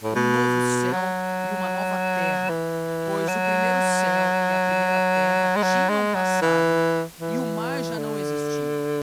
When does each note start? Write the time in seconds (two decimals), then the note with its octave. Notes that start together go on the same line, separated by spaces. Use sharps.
0.03 A2
0.15 B2
0.93 F#3
2.49 E3
3.28 F#3
5.56 G#3
5.63 F#3
5.89 G#3
6.15 F#3
6.41 E3
7.20 E3
7.98 D3